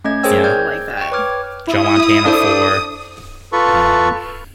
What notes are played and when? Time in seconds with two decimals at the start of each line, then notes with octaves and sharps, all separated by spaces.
0.05 A3 C#4 D#5 G#6
0.23 G#4 A#4 C5 C#5 G5 E6
0.43 D5 F6 G6 G#6
0.97 G5 C#6
1.11 B4 C#5 D6 F6 G#6
1.67 E4 D#6
2.25 D4 A4 C5
3.53 F4 A4 B4 C#6